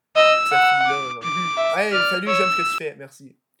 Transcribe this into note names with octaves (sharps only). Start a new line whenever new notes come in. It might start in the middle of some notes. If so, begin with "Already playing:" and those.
D#5 E6
F#5
D6
D6
E5
D5 F6
C#5 E6